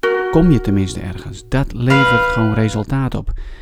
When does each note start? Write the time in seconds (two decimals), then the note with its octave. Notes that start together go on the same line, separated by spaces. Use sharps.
0.03 F#4 A#4
1.90 B4 F5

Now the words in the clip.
kom je tenminste ergens. Dat levert gewoon resultaat op.